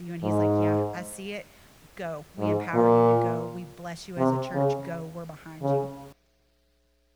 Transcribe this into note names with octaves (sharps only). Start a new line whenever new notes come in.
G#2
G#2
A#2
C3
C#3
C#3